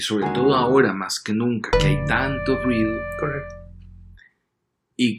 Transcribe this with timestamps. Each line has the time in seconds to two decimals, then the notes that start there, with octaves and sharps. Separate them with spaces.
0.22 D#2 D3 G#3 C#4 F#4 G#4 A#4
1.73 F1 F2 A2 D3 B4 D5